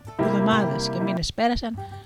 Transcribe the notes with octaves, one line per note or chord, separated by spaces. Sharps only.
C3 G3 A#3 E4 G4
C3 G3 A#3 E4